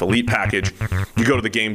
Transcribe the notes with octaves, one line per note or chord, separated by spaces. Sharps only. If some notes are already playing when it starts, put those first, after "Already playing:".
A#2
A2
G#2
G2
A2
F#2
G2
G#2
G2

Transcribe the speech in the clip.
Elite package, you go to the game